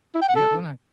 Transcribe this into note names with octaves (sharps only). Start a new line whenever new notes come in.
E4
G5
F#5
A4